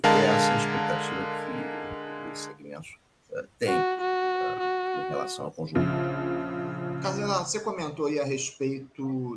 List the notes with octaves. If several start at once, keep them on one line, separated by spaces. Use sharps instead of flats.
D3 G#3 A#4 F5 A5
F#4
F#4
F#4
A#1 C#3 F3